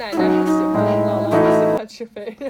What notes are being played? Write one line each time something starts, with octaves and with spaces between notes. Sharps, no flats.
E4
F#3 C#4 D#4 F#4
D#4
A2 G#3 D#4 E4
E3 A3 D#4 E4 F#4